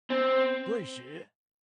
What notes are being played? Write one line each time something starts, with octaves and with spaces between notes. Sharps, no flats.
C4